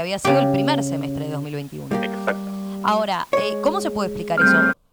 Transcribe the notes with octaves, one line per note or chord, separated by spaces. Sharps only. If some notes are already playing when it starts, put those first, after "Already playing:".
C#3 G4
G3 A#3 G4
G#3 C#5
G3 A3 C4 F6 G6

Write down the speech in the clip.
había sido el primer semestre de 2021. Exacto. Ahora, ¿cómo se puede explicar eso?